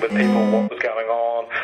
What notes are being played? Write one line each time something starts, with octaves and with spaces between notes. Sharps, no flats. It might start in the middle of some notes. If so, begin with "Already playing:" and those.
Already playing: D#3
G#2
B3